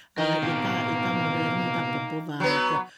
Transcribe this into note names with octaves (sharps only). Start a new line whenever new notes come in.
D#3 A#4 D#5
B2 A#3 C4
F#3 B3